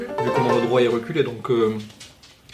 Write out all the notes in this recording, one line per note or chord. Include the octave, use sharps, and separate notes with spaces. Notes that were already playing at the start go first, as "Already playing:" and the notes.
Already playing: G3
D4
A4
C5
D3 G4 A#4
A4 C5
A#3